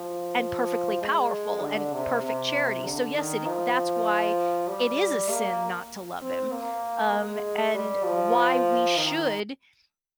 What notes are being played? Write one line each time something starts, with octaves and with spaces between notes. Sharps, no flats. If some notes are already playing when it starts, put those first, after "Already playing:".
Already playing: F3
G#3
D3
C3
C3
D3
D#3
F3
G3
A#3
C4
A#3
G#3
G3
F3
D#3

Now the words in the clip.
and perfectly powerful and perfect charity so yes it that's why it is a sin not to love him um, and why we should